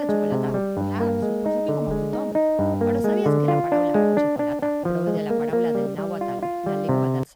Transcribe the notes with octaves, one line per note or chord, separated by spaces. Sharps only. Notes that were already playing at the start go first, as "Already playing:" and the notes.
Already playing: D4
G#3
C3
G3
G2
A#3
G#3
D#4
D3
G#3
D#4
D#4
G2
A#3
G#3
D3
F4
D4
G#3
D4
D4
D4
F3
G#3
A#3
A#3
G3
G3
F4
F4
G3
C3